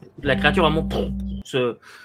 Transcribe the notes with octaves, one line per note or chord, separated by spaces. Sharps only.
B1 G#2 G3